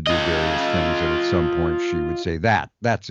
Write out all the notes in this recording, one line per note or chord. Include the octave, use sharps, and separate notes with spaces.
F4 D#5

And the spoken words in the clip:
do various things. And at some point, she would say, "That, that's